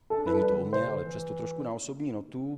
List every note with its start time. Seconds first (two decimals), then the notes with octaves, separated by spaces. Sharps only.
0.10 A4
0.17 D4
0.26 E4 B4
0.33 A4
0.41 G3 B4
0.57 D3
0.73 C3 C5
0.88 D3
1.03 E3